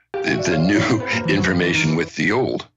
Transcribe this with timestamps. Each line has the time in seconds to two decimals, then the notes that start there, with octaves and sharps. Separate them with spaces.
0.14 G4 F5
0.27 E5
0.32 F#4
0.39 D5
0.51 F4 C#5
0.63 D5
0.69 D#4
0.75 E4 C#5
0.88 C4 C5
1.00 B3 B4
1.12 A#3 C5
1.25 E3
1.37 F#3
1.50 F3
1.62 E3
1.74 D#3
1.87 E3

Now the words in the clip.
the, the, new information with the old?